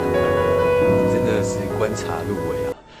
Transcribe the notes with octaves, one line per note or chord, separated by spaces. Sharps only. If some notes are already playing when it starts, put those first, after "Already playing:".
Already playing: F#1 E2 C#3 E3 F#4 G#4 B4
C#5
B4
B4
A1 G#2 F#3
G#4
G#4
B4